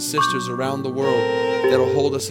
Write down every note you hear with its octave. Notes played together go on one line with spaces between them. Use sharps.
C#6 D6 G6
C4 A#4
G4